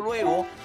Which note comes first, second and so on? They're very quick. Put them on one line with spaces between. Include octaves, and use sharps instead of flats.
E5 F4 F#5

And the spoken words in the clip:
luego